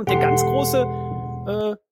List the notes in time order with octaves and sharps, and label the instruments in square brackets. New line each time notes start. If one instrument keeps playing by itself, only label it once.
[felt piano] E1 C7 [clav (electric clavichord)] G4 A4 [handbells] F#5 C6